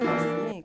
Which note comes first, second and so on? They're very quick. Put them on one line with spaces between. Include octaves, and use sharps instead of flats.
A#3 E3 D4